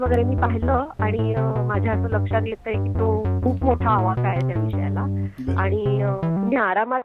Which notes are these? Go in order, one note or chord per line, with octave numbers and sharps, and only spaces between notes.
E2
F#2
G2
E2
F#2
E2
G2
A2
C3
B2
G2
F#2
G2
G2
G2
E2
F#2
F#2
F#2
E2
F#2
B2
A2
B2
C3
A2
G2
F#2
C3
E3
G3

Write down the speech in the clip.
वगैरे मी पाहिलं आणि माझ्या असं लक्षात येत आहे की तो खूप मोठा आवाका आहे त्या विषयाला. आणि तुम्ही आरामात